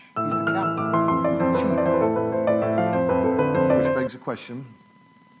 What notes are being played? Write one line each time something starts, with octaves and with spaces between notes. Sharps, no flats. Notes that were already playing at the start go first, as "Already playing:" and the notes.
A2 E6
E3 E6
E3 F6
E3 E6
A2 D6
E3 C6
F2 C6
E3 D5
F2 C5
F2 B4
E3
D5
E3 C5
B4
A2 A4
A2 B4
A2 C5
A2 D5
A2 E5
F3 F5
F2 C5
F2 B4
F2 A4
D3 B4
F2 C5
F2 D5
C5